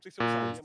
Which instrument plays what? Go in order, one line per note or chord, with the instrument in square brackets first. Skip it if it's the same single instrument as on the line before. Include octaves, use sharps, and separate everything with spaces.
[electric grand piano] A#2